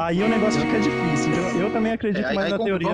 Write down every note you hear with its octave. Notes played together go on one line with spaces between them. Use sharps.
C3 A#3 D#4 F#4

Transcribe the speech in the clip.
aí o negócio fica difícil. Então eu também acredito É, aí- mais aí na como- teoria.